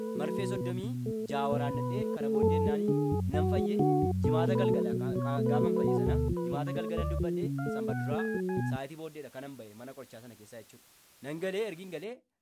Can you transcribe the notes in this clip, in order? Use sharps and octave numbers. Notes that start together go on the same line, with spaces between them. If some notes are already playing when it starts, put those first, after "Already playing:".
Already playing: A3 B4
F#3
B2
B2
B2
A3
A3
B2 B4
B2
A3
A3
G#4
F#2 A4
G#3
D3 G#4
F#2
F#2 F#4
G#3
D3 F#4
F#2
B2 A4
A3
B4
A4
F#3 B4
B2
B2 C#5
A3
B4
F#3
B4
B2 F#4
G#4
D2 A4
F3
B4
C#3
C#5
A3
D2 D5
F3
C#3
F5
A3
B2 F#5
A3
G#5
F#3
G#5
B2